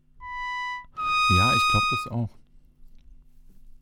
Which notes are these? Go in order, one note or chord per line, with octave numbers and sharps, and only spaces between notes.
B5
D#6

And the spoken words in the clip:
Ja, ich glaube das auch.